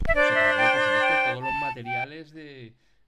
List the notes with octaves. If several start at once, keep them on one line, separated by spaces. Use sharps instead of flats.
E5
D4 C5 D5
E5
G5
G5
A5
G5